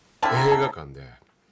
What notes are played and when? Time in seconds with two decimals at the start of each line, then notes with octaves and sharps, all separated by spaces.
0.22 D3 F3 C4 E4 A5
0.37 A#5
0.52 A5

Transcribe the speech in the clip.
映画館で